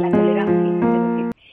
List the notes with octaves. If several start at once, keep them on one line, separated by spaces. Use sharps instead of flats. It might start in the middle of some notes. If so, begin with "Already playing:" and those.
Already playing: F3
G#3
F3
A#3